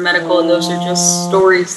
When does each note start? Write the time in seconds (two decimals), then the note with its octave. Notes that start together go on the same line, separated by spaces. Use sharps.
0.16 E3
0.52 F3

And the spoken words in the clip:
medical, and those are just stories